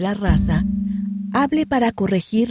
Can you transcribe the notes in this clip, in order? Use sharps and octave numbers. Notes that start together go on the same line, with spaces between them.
G3 A3